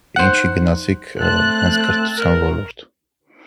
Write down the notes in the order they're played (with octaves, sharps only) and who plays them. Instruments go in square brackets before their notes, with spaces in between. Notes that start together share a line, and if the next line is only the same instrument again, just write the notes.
[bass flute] D#4 [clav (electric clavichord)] C5 F#5
[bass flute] A3 [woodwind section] C4 A5 [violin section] F#6
[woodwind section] A#4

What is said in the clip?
ինչի գնացիք հենց կրթության ոլորտ